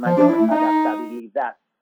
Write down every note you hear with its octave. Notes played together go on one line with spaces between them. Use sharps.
F3
D4
E4
A3
D#4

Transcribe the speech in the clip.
mayor adaptabilidad